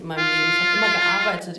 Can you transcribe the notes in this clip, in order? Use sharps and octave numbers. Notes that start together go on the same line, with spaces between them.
F4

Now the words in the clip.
in meinem Leben. Ich habe immer gearbeitet,